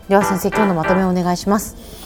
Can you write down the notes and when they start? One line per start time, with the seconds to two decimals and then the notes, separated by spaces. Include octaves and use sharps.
0.21 E3 G3 D4 G4
0.52 E3 G3 D4 G4
0.84 E3 G3 D4 G4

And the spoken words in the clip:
では先生今日のまとめをお願いします。